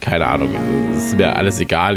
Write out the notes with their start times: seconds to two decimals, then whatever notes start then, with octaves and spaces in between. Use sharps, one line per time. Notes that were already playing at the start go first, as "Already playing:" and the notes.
0.20 F#2 C#4
0.53 C#3 G#3 A#3 C#4 G#4
0.87 C2
1.20 A#2 F#3